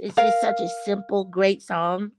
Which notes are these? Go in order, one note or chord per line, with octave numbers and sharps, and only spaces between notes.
A#4 F5